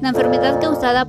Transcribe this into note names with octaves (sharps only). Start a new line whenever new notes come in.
F2 A#2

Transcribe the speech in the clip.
la enfermedad causada